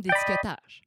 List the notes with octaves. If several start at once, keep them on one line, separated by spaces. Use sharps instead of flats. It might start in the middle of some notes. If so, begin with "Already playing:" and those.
D5 D#5 G5 B5